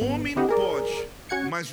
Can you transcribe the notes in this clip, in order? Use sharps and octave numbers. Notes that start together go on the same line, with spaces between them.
G#1 B3
D3 C4 E4 G4 D#5 F#5
G#4 A#4 D5
C#4 F#4 F#5 G#6 C#7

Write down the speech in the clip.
homem não pode, mas